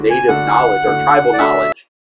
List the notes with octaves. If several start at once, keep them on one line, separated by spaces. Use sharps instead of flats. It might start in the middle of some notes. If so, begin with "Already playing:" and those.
Already playing: D3 A3 D4 F#4
G#5
D3 A3 D4 F#4 A4 F#5
D3 A3 D4 F#4 A4
D5
D3 A3 D4 F#4 A4 E5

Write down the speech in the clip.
native knowledge or tribal knowledge.